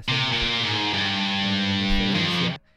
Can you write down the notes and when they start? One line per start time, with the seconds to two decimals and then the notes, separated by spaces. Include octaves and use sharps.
0.08 C3
0.32 A#2
0.63 G#2
0.93 G2
2.15 F2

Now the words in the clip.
hacer una pequeña referencia,